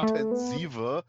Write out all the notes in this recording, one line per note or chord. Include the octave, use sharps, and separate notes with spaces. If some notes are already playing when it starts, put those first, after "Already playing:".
A3
B3